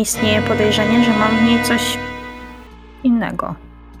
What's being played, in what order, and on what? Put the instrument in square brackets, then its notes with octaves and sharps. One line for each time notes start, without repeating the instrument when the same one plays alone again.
[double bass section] G2 C#3 [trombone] A#3 [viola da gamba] B3 D#4 B4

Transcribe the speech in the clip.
istnieje podejrzenie, że mam w niej coś innego.